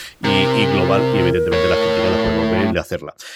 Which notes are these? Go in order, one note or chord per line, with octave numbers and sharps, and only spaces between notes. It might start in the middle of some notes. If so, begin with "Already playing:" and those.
C3 A#4
A2 C#5